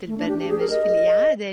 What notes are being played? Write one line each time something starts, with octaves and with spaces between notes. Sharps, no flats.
A3
D4
G4
G4
G#4
A#4
D#5